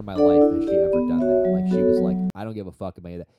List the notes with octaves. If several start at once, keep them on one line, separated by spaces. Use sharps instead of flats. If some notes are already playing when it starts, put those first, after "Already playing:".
D4 A4 D5 F#5
E4
G4 D5
B3
F#4 C#5 E5
F#3
B3 F#4 A4 C#5
F#3